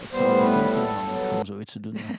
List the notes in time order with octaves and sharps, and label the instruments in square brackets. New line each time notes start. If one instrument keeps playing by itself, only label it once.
[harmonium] A2 G3 B3 C5
B4
A4
G2 F#3 B3